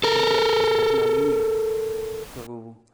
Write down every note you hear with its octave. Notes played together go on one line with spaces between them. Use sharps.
A4 A#4